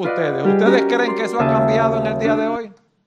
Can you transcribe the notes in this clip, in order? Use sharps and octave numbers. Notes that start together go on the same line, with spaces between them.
F4 B4 D5 D#5 F#5
G3 G4 G#4
C#4 F#4 G4 A#4
D5 C6
D#2 C#3 E5 A5 D6 D#6
D4